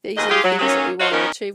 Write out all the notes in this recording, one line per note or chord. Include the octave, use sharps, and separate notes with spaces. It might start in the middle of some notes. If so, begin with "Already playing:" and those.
D#2 A2 F3 G#4 D#5
F4 G4 G#4
F#3
D#3 F#3 A#3 C#4
F4 F#4 C5 C#5 D#5 F5
D#3 B3 C#4 D#4 A#4